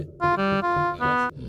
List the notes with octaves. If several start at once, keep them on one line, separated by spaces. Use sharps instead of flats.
F4
G3
F4
B3